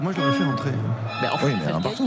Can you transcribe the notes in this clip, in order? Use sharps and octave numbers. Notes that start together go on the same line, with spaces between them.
C#4 C#5 G#6
A2
G#5 D#6 E6 A6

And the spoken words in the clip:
Moi, je l'aurais fait rentrer. Mais enfin, Oui, il mais fait un le partout.